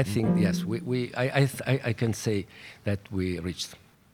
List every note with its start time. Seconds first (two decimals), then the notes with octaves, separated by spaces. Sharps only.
0.23 F3 G3 A#3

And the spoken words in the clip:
I think yes, we, we I, I, I can say that we reached.